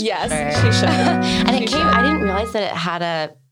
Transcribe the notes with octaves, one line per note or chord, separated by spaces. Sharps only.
A3 C4
G#2 F#3 B3
G#3
D#2 F#3 G#4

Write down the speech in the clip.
Yes, sure. she should. and She it came. should. I didn't realize that it had a.